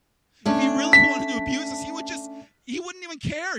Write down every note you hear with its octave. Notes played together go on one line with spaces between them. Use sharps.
A3 C#4 D4
B6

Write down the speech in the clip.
If he really wanted to abuse us, he would just he wouldn't even care.